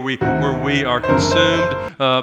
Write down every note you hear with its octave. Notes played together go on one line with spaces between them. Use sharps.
D2 C3 D#3 F#4
C5
F#1 F#2 D3 A#4
C5
C5